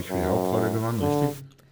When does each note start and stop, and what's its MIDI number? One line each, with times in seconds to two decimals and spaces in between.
0.10 0.76 42
1.01 1.28 50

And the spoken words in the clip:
ich, für die Hauptrolle gewonnen, richtig?